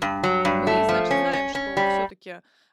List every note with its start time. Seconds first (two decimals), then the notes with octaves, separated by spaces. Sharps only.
0.02 G2
0.24 F#3
0.45 G2
0.67 A3
0.89 F3
1.11 C#4
1.33 C#4
1.55 C#4
1.77 G3